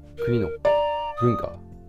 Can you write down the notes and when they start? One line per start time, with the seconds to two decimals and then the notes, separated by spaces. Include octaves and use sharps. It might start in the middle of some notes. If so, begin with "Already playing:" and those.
0.18 A#4
0.65 D5 A#5
1.17 D#6